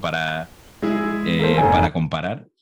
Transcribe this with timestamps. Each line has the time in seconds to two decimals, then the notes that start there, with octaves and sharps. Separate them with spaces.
0.82 G#3 E4 G#4
1.39 A#3 A4 C5
1.58 F1 G#2 G#5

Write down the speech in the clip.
para, eh, para comparar